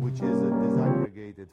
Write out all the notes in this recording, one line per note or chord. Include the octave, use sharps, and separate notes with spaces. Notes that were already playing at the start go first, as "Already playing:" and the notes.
Already playing: C3
G3 A#3 C#4
G3 A#3 C#4
D#3
C#3 F3 C4 G4 C#5